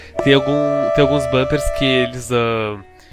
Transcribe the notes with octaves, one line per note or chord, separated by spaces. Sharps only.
D5 E5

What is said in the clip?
Tem, algum, tem alguns bumpers que eles. ah,